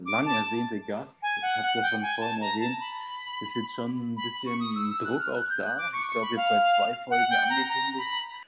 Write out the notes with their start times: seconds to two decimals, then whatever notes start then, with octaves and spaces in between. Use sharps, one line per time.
0.06 D6
0.25 A5
1.22 G#5
1.42 F#5
1.62 F#5
1.82 G5
2.02 G#5
2.20 A5
2.41 A#5
2.60 A5
2.80 B5
4.17 B5
4.31 B5
4.46 C#6
4.60 D#6
4.75 E6
4.89 E6
5.05 F#6
5.19 F6
5.35 F#6
5.49 G6
5.64 F#6
5.78 D6
5.93 C#6
6.08 C#6
6.22 B5
6.36 F5
7.10 F#5
7.30 G5
7.50 A#5
7.69 A#5
7.98 B5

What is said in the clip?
lang ersehnte Gast, ich hatte es ja schon vorhin erwähnt, ist jetzt schon ein bisschen Druck auch da. Ich glaube, jetzt seit zwei Folgen angekündigt.